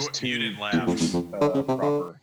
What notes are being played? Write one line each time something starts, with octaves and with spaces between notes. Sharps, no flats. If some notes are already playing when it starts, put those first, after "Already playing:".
E2
F2
E2
F2
D3
C#3
C3
D3